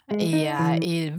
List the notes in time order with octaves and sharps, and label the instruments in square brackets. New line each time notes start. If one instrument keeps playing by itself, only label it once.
[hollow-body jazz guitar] G#3
D#4
E3